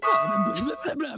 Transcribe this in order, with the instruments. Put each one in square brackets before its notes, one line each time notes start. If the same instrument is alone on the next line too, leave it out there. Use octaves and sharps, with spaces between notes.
[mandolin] E5 C#6 D#6 F#6